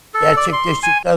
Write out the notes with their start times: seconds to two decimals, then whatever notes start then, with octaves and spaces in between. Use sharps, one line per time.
0.14 A4
0.37 D5
0.53 C6
0.83 G#5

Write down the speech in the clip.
gerçekleştikten